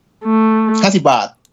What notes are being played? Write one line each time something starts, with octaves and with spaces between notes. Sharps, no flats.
A3